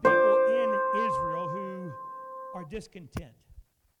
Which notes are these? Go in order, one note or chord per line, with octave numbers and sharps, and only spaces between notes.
C5 D6